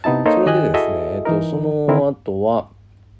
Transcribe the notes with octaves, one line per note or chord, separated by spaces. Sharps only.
C3 B3 D#4 E4 A5
A#3 D#4 A4 C5 C#5
D#3 G4 D#5 G#5 F#6
E4 F#4 G#4 A4 D#5 E5
E3 D#4 A#4
D3 D#3 C4 E4 A#4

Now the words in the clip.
それでですね、えっと、その後は